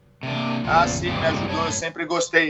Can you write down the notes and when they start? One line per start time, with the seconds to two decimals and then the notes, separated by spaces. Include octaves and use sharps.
0.23 C3 A#3 D4
0.64 G#1 E2 A#2 C#3 F3
1.06 C2 F#2 A#2 G#3 G4
1.49 A2 C#5 A5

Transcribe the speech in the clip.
Ah, sim, me ajudou. Eu sempre gostei.